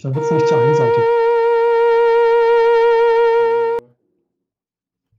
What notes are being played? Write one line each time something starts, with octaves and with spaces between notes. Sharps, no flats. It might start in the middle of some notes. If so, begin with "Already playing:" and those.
A#4